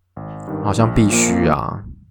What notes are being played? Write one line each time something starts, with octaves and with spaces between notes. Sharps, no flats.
G#1
G2 D#3
A#1
A#2 F3 A#3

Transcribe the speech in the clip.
好像必须啊。